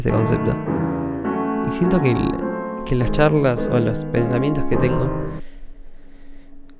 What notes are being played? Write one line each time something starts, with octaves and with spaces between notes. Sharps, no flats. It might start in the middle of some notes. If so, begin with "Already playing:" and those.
G2 D#3 F#3 A3
E2 C#3 E3 G3
F#3 A3 C#4 F#4
A#2 F#3 A3 C#4 F#4
F#3 A3 C4
D#3 G#3 C4
D#3 G#3 B3
G#3 C#4 F4 G#4 C#5
E2 C3 D#3 G3 C4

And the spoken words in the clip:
este concepto. Y siento que, que las charlas o los pensamientos que tengo